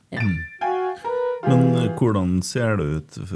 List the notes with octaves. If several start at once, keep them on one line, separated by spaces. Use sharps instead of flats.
A6 D7
F#4 F5 G5 G#5
A#4 B4 A#5
E3 F4 G4 G#4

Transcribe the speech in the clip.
Ja. Men hvordan ser det ut